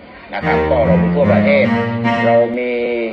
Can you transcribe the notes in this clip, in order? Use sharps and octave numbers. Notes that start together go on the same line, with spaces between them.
D#2 D#3
F2 F3
G#2 G#3
A#2 A#3
A#2 A#3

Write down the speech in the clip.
นะครับ ก็เรามีทั่วประเทศเรามี